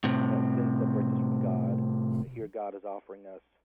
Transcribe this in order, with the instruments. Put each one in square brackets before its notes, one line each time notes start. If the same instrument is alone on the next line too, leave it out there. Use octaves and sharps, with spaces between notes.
[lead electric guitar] A2 C3